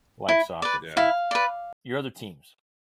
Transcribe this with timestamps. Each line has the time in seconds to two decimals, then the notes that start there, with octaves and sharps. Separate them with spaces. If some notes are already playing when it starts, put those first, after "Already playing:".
0.29 E4
0.62 B4 D5
0.97 E4 F5
1.31 B4 D5